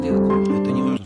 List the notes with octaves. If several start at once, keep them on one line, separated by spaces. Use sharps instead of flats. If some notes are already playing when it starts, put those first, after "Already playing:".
Already playing: F2 D3 C4
G3
G3 C6
D4
C3